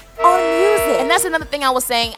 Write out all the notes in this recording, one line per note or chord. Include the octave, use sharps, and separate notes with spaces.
A#4 E5